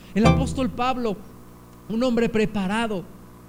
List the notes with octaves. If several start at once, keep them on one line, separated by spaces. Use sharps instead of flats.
D#2 C3 E3 C5 G5 D6